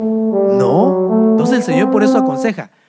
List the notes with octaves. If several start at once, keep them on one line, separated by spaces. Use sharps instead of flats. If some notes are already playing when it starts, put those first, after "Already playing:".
Already playing: A3
G3
F#3
A3
B3
C4
C4